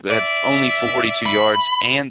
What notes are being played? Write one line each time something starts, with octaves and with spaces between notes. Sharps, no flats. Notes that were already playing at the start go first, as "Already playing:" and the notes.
D5 E5
B5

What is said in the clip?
but had only 42 yards, and